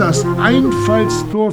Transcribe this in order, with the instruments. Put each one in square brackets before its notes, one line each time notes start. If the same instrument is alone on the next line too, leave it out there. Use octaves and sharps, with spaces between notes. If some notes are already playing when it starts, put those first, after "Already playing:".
Already playing: [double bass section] C3 F3
[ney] G#4
F4
F4
F4
[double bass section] G#2 C3 [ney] F4 G#4
[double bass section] A#2 D#3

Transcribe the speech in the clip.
das Einfallstor